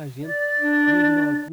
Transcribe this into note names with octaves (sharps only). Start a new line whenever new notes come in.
D5
D4